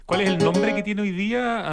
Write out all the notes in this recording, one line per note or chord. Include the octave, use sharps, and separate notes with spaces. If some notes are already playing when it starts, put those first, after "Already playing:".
C#4 F#4
G#3 C#4
G#3 C#4
G#3 C#4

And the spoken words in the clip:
¿Cuál es el nombre que tiene hoy día?